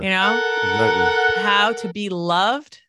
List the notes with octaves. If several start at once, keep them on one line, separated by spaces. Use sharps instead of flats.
A4 A#4 F#5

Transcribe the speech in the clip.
You know? Exactly. How to be loved.